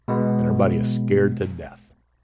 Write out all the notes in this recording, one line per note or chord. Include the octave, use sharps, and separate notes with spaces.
B2 G#3 B3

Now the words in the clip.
and everybody is scared to death